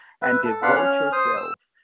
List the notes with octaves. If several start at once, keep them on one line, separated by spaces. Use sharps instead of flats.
B4 E5
A4
B3 D4 F4 F5 F#5 B5
C#4 F6
C5 D#6
E6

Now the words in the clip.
and devote yourself